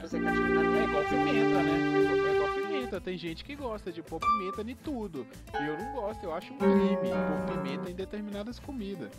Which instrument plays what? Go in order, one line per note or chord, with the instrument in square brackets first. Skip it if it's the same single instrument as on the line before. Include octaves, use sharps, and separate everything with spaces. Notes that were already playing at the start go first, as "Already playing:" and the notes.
[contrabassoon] A#1 [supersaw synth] G4
[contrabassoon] D3
[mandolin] D6
[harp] A4 G5 G#5 F#6
G3 G#3 G4 C#5 A#5 G6
F#3
E2 F#3 D#4 F5
D#2 E6